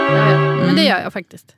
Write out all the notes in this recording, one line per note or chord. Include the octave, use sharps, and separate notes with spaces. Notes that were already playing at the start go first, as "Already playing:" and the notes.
Already playing: C#4 E4 G4 C#5
D3
D3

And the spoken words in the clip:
Ja, ja. Men det gör jag faktiskt.